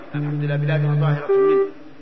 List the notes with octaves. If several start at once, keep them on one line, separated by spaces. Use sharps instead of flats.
D3
G4